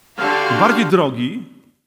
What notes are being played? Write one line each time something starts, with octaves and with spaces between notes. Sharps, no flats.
D3 D4 F#4 G4 A4 F5 C6 F6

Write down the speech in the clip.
i bardziej drogi